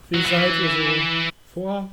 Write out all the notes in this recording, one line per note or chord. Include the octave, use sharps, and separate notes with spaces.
F#3
E3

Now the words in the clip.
wie seid ihr so vor?